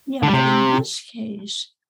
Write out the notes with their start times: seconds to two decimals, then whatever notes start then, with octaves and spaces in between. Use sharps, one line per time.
0.23 D3
0.28 G3
0.33 C3